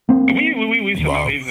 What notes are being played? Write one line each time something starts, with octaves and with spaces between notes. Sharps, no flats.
A#3 C4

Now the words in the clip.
Oui, oui, oui, oui, ça Bah, m'arrive.